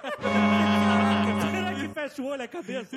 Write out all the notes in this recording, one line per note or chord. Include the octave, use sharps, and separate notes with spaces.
G2 G#3 C#5